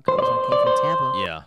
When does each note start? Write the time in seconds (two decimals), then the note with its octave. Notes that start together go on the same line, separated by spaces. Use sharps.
0.08 C5
0.19 D5
0.22 C5
0.52 D5
0.67 C5